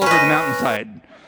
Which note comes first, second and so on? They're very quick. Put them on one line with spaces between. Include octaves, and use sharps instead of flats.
C#4 B4 D#5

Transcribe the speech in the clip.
over the mountainside